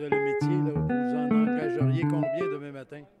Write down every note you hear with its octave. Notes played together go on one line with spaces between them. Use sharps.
G#4
D3
D#2
B3
A3
B3
F4
C3
D3
E5
G4